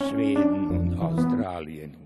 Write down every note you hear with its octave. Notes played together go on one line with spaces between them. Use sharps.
C#4
D4
F2
E3
B3